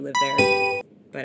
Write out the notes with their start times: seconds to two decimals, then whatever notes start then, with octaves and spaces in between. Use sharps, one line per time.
0.15 B5
0.38 G4 B4 D#7